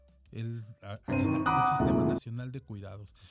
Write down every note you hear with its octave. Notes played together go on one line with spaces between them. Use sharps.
G2 C3 C4 D#7
D#3 C#6
F#5 A#5 B5 D6 D#6 F#6
C2 F2 A#2 D#3 G#3 A3